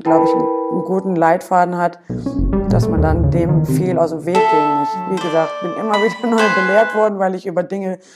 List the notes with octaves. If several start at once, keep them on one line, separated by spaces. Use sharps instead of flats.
E4 A#4 B4 G5 A5 B5
B1
C#4
F#1
G3
A#2
A3
D#2
A1
C#3
E2
D#3
C3
A4 E5
C5 D5
B5
B4 C5 G#5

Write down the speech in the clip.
glaube ich, einen, einen guten Leitfaden hat, dass man dann dem viel aus dem Weg ging. Ich, mhm. wie gesagt, bin immer wieder neu belehrt worden, weil ich über Dinge